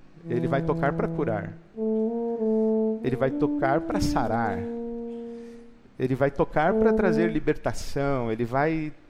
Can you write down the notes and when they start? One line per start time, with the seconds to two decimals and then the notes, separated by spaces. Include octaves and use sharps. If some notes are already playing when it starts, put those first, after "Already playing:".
0.23 E3
1.76 A3
2.07 A#3
2.38 A3
3.00 A#3
3.30 D4
3.61 E4
3.92 D4
4.22 A#3
6.69 A3
6.99 A3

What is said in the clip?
Ele vai tocar para curar. Ele vai tocar para sarar. Ele vai tocar para trazer libertação. Ele vai